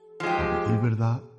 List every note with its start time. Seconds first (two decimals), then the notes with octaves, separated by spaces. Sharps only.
0.20 F3
0.23 G#3
0.27 G4